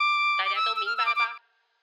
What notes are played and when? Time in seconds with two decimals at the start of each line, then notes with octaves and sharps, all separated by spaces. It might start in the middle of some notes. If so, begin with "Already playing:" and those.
Already playing: D6
0.45 D6
0.56 E6
0.76 E6
0.86 F6
0.97 E6
1.06 D6
1.16 D6